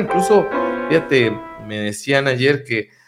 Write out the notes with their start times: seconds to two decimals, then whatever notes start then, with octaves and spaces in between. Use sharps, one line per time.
0.08 G4 A4 C5 G5
0.51 B3 C#4 E4 F4 C5 C#5
1.22 E4